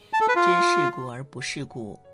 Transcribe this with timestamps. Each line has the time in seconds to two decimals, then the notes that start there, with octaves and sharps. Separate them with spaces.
0.13 A5
0.21 A4
0.28 B4
0.36 F4